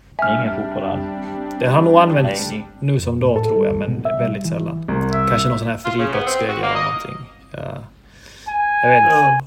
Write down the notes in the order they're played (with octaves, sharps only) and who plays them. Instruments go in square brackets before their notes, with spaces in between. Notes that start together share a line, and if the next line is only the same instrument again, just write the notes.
[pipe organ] G3 D4 [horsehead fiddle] C4 [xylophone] E5 [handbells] G#5 F6
[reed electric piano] F2
A2
A4
G3
B2
E5
G3
E3
[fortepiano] C2
[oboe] E5
[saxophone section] F4
C#3
B3
C4
F#4
A#3
D#5
[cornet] G#5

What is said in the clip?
Men ingen fotboll alls? Det har nog använts Nej, nu som då, tror jag, men väldigt sällan. Kanske någon sån här friidrottsgrej eller någonting. Ja. Jag vet inte. Ja.